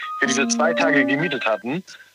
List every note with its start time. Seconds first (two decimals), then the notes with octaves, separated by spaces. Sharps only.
0.03 D#6
0.26 A#3
0.64 D5
0.79 C#4
1.19 G6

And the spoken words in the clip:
für diese zwei Tage gemietet hatten.